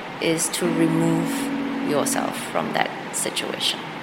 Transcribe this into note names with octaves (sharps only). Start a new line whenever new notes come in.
A#3 C#4 D4 G4 B4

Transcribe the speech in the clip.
is to remove yourself from that situation.